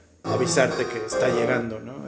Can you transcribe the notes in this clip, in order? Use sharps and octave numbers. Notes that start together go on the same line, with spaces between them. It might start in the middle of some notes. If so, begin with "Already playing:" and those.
A1 G#2 C#3 C#4 F#4
E3 F3
D#4 F4 F#4 G#4 A#4 D#5
C2 G#3 C5 D5
A#1 A#2 D3 B3